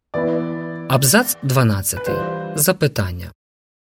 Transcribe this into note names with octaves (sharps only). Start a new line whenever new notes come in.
E3 B3 E4 D5
B4
E3 G3 D4 F4 C5